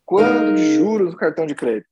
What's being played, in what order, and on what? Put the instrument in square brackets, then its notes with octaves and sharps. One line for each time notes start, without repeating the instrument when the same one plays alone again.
[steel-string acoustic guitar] G#3 D#4 A#4 D#5 F5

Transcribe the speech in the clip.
quanto de juros no cartão de crédito.